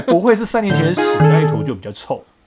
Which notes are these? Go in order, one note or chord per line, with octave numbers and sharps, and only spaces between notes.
A2 D3 G6
D#4 F4 G#4
D#3 G#4 A4